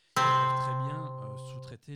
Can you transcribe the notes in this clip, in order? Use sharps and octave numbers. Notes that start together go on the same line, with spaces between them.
C3 C4